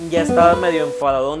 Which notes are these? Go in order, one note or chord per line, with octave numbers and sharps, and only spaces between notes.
D4
B3
E4
B4